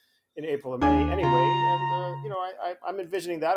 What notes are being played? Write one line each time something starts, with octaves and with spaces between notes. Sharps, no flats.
D#2 D4 G#5
C#3 F4 A#5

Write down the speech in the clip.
in April or May anyway. And uh, you know, I, I, am envisioning that.